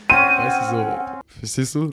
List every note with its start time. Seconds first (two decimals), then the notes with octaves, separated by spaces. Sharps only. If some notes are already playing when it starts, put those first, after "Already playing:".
0.10 C4 C#4 F#5 D#7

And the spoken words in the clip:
Ich weiß nicht so, verstehst du?